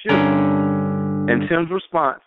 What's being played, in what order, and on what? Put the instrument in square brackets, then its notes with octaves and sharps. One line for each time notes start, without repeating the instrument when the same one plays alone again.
[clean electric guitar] G2 D3 C#4 A#4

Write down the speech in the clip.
you. And Tim's response,